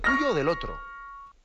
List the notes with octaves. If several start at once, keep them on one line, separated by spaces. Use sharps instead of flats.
C#6 F6 A#6